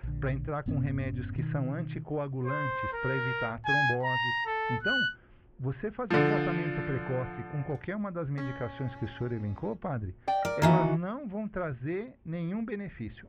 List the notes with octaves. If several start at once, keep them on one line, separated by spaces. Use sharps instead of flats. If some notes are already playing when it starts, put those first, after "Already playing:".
A#1 D3
F1 G#2 B3 C#4
B2 D#3
C5
A#4
G#5
A#5
A4
F#6
D3 F3
C#4
D5 G5
A#4 D5
D#3 E3 A#3 E4 F#4